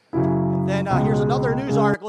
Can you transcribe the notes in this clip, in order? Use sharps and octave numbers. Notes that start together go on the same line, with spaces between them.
F#2 C#3 F#3 E4
C#2 B2 G#3
C#3 G#3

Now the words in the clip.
And then uh, here's another news article.